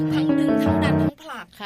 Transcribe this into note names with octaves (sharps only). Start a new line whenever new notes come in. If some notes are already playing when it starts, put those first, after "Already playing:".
Already playing: D#3
D#3
C#4
A3
F#2
D#3